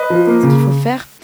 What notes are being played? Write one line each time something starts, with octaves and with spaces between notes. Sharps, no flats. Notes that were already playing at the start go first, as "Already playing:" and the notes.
Already playing: B4 D#5
F3
A#3
C#3